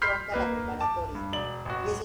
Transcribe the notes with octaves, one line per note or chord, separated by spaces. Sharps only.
B5 C6 F6 G6 B6 C7
A#3 B4 D#5
A5 D6
G2
E1 D5 F#7
A1 F#4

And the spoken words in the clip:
tronca la preparatoria. Y eso